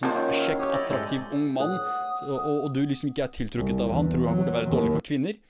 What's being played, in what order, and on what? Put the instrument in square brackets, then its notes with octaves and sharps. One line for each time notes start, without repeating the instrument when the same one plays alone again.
[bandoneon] D#3 F#3 [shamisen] F3 A#3 [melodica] F4 C5
[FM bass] C#4
[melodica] E4 F5
[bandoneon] F#3 G4 C#5 [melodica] D#6
[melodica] E4 D5 D#5
[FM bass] G#2 [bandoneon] C3 G#3 G6 [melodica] A4 D5 G#5
[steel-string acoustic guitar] F#5 [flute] D#6
[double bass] C2
E2
F#3
D#2